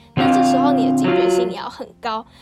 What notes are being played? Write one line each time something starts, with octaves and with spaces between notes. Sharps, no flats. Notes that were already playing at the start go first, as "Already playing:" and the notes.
D3 C4 F4 F5
F#3 F4